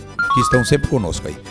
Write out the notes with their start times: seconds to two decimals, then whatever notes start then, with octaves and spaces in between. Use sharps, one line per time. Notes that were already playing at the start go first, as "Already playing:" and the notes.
0.19 F6
0.30 C#6
0.41 D#6
0.53 G#6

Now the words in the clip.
que estão sempre conosco aí.